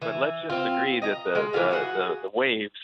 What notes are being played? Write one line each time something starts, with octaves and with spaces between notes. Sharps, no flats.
E3
C4 F4
D#5 A#5
G#3
E3 B3 F4 F5
F#4 G#4 D#5 F#5